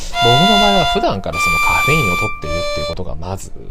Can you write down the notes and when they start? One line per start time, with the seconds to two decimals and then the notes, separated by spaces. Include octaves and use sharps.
0.15 F5 B5
1.35 D6
2.45 D5